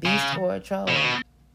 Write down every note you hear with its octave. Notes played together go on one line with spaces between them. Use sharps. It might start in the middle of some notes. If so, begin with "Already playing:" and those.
C#3
B2
C#3
B2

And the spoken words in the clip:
beast or a troll